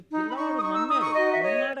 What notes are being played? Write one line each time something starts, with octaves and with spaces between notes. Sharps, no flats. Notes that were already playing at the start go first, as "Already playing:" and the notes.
D#4
B5
D#4 C#6
D#6
D#4 C#6
E6
D#4 D#6
C#6
F#4 D#5
E5
C#5 D#5